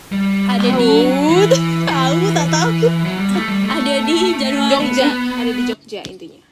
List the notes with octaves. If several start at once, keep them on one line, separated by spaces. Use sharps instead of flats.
G3
F#3
E3
E3
E3
F#3
G3
A3
G3
A3
B3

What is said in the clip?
ada di Au. Tak tahu. ada di Januari. Jogja, ada di Jogja intinya.